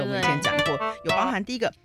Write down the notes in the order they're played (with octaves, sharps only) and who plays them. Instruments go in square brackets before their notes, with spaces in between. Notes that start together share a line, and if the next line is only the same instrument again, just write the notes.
[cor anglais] B3 [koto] B4
[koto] D5
[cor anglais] D4
[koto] D5
E5
[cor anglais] A3
[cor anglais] F#3 [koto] E5